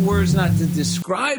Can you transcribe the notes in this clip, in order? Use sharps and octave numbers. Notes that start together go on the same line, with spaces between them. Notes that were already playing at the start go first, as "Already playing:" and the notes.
Already playing: F3
F2
D3
G#2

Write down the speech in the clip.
words not to describe